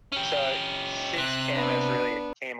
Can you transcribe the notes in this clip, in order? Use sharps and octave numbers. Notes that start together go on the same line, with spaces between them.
C#4 G4
C3 F#6
B3 D4